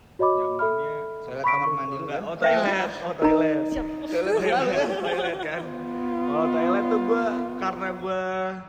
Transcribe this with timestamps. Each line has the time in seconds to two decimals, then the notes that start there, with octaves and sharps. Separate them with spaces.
0.19 F#4 C#5 D#5 B5 D6
0.59 A4 E5 B5 F6
1.44 B5 C#6 B6 D7
1.64 C#6
2.42 B4 E5 G5
3.22 D#4 A#4 A#5
5.62 B3 F4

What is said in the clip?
Nyamannya Toilet kamar mandi enggak kan? oh toilet. Oh toilet. Siap. toilet, toilet kan. Kalau toilet tuh gue karena gue